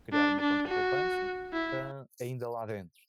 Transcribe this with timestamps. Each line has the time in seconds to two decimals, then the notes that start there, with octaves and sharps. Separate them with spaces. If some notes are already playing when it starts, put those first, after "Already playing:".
0.13 D4
0.40 D4
0.68 F#4
1.53 E4